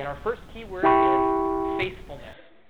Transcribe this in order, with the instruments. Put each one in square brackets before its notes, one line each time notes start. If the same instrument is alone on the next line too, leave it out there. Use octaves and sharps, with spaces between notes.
[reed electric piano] E4 G4 E5 G5 B5 C#6